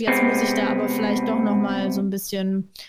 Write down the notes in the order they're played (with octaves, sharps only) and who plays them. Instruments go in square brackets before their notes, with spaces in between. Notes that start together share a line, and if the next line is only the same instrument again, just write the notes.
[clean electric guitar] C3 G#3 B3 C4